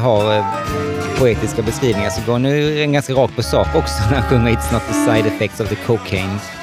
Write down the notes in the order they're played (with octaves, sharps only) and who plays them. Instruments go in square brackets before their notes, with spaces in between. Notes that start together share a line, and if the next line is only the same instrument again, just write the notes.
[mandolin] C4 D4 E6
[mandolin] D#4 D#5 [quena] D5
[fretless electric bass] G2 D3 [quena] A4
[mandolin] F5 D6
[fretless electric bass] C#2 D3 C#4 [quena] D#4
[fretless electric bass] F2 G#2 [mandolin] A#4 G5 A#5 [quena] E5
[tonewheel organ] D2 [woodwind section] C#4 D#5
[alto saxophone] G4
[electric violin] D4 C#5 [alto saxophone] E4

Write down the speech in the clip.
har eh, poetiska beskrivningar så går han nu en ganska rakt på sak också när han sjunger It's not the side effects of the cocaine.